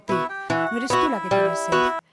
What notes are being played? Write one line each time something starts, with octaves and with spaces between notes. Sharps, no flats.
B3 E4 F#4 E5
G4 G5
E3 F#4 F#5
B3 E4 F#4 E5
G3
B3 F#4